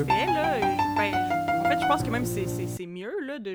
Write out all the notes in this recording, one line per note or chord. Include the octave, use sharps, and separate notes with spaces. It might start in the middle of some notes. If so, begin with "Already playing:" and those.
Already playing: C2
A5
C2
G#5
F#3
G5
G2 G5
A5
G2
A5
G2
F#5
E3 F5
F5
E3
F5
G2
F#5
A#1
F3
A#1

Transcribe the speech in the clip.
se fait, là. Je- ben, je- en fait, je pense que même c'est, c'est, c'est mieux, là, de